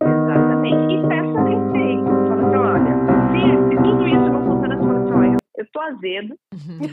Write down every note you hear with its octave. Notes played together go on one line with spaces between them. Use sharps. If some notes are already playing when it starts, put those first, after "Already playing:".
D#3 B3 D#4
D#3 B3 D#4
D#3 B3 D#4
D#3 B3 D#4
G#2 G3 C4
G#2 G3 C4
G#2 G3 C4
G#2 G3 C4
C2 B2 G3 C4
C2 B2 G3 C4
C2 B2 G3 C4
C2 B2 G3 C4
C2 B2 G3 B3
C2 B2 G3 B3
C2 B2 G3 B3
C2 B2 G3 B3